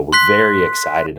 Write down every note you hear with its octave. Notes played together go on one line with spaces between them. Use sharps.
C6 F#6 B6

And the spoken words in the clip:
we're very excited